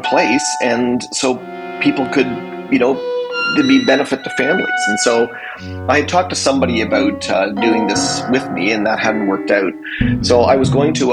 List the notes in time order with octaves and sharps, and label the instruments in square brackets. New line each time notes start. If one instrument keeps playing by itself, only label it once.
[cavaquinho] F#5 A5
[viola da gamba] F#3 C4 F4
[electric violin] B4
F6
B6
[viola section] F#5
[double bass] F#2
F2
C#4
[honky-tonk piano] B3 A#4 [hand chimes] F5 F#5
[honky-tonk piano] A#1 C#3 F#6
[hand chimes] D4 D#4 G4 [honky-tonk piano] B6
[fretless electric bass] F#1 A#2 A3 B3
F#2
C3 D#3 F#3 B3